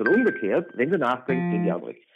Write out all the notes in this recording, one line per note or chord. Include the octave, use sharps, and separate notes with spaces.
G6
F3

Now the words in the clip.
Oder umgekehrt, wenn du nachdenkst, gehen die Augen weg.